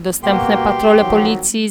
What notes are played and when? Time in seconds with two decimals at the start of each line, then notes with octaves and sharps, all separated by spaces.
0.23 B2 A#3 F#4 G4 G5 C6
0.97 D#3 F3 F#3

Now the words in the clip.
dostępne patrole policji